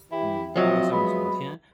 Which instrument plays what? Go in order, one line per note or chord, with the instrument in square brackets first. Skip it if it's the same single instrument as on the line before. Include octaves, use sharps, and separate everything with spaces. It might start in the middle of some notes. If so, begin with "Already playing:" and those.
[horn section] E3 E4 G4
[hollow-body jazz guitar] F3 F#3 [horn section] C4 D#5 E5
[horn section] G#3 B3 B5